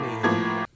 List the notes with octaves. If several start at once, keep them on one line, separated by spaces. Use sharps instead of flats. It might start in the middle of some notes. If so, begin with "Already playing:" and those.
Already playing: A2 F3 A#3
A2 F3 A#3 G#6